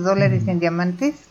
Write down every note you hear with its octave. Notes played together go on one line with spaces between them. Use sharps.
C#3
B2
A2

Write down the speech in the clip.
dólares en diamantes?